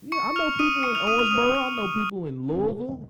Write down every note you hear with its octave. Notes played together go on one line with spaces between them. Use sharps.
C#6 C#7
F6 F7
D#6 D#7
C#6 C#7
F6 F7
D#6 D#7
F6 F7
D#6 D#7
F6 F7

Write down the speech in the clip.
Yeah, I know people in Owensboro. I know people in Louisville.